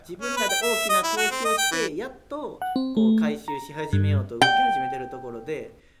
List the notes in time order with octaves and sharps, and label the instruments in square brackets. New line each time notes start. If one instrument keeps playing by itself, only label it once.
[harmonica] C#4
B4
G5
E5
D#5
E4
F#4
C4
D#5
G5
E3
[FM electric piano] F#5
C4
A3
A#5
G2
[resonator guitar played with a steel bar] G5